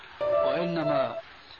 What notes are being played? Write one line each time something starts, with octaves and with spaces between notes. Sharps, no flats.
D5
E5
E5